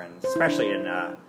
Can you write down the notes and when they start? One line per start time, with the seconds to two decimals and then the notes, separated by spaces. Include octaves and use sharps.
0.24 C5
0.36 E4
0.47 D4
0.59 C5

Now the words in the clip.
And especially in,